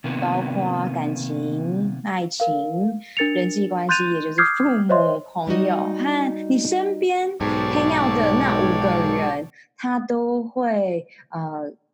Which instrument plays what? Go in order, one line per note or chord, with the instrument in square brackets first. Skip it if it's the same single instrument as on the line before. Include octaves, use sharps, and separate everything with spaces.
[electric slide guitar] C3 D#3 A#3 B3
[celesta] A#4 F5
D4 A#4 A6 C#7 F7
C6 F#6 G6 A6 D#7 F7
D6 D#6 F6 G6 G#6 C7
C5 C#5 D#5 E5 C6
[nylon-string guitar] G3 D#4 F#4 D#5
[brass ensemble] B1 [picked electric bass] G#2 [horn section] G4 C#5 D5 [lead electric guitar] G#5 A5